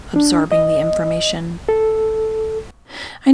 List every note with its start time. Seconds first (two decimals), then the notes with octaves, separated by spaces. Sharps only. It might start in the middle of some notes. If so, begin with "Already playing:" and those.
0.16 D4
0.52 D#5
1.69 A4